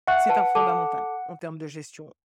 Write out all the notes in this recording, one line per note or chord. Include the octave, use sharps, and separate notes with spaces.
E5 F#5 C#6 F#6
B4 A5
A4 A5 D6